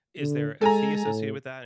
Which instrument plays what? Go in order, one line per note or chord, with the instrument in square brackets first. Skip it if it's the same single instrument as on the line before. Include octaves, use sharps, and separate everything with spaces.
[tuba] D3
[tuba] G#3 [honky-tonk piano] A4 G#5 A#5
[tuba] A2